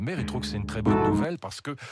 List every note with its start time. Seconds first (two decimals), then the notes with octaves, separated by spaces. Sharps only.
0.18 D2 G#3
0.86 E1 A#1 D#2 G#2 E4 F#4 A4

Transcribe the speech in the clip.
mère, il trouve que c'est une très bonne nouvelle parce que